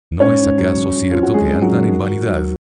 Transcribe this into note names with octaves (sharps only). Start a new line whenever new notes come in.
G#2 C#4 C#5
G#2
F#3
C#3
F#3
F2 F4
F#4
F#3 G#3 G#4
F#2
F#3 F#4
D#3
D#3
F#3
F#3